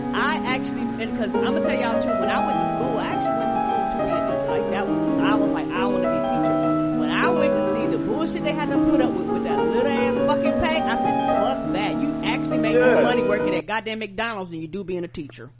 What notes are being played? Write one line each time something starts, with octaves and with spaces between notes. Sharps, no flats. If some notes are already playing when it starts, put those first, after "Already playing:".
Already playing: C#3 B3 G#4
G#3
C#3
A#2
B3
G#3 A#4
C#5
A#2 D#5
C#5
B3 D#5
E5
G#3 G5
G#5
E3 G5
C#3
C#3 G5
E5
A#3 G5
G#5
G3 G5
C#3 D#5
E5
D#5
C#3 C#5
A#4
G#3
G4
E3 D#4
C#4
C#3
D#4
D#3 G4
B3 B4
C#5
G3 E5
G5
D#3
E5
D#3 E5
B3
G#3 B4
C#5
D#3 G4
G4
C#3 E4
G#3
E3
C#4
C#3
D#4
E4
A#2 G4
A#3 G#4
G#4
G3 A#4
A#4
A#2
B4
C#3 C#5
B3 D#5
G3 G5
G5
C#3 G#5
G5
D#5
A#3 E5
D#3
A#3
D#3
D#3 D#5
D#5
B3 B4
A#4
G3 B4
D#3 B4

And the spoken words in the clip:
I actually, and cause I'm gonna tell y'all the truth. When I went to school, I actually went to school to be a teacher. Like that, I was like, I want to be a teacher. When I went to see the bullshit they had to put up with, with that little ass fucking pay, I said, fuck that. You actually make more money working at goddamn McDonald's than you do being a teacher.